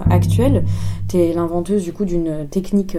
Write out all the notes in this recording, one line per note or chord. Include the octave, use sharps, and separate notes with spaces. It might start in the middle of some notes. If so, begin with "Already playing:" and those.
G#1 G2 E3 A#3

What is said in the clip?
actuel. Tu es l'inventeuse du coup d'une technique